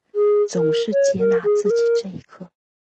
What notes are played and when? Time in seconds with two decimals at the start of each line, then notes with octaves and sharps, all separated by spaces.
0.15 G#4
0.55 A#4
0.93 C#5
1.19 A#4
1.44 G#4
1.64 G#4
1.70 A#4